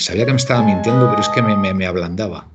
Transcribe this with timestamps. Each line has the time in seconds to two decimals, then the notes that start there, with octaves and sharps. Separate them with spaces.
0.18 C#5
0.54 G#3 G#5 A5
0.87 B4 D#5
1.16 A5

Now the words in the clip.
Sabía que me estaba mintiendo, pero es que me, me- me ablandaba.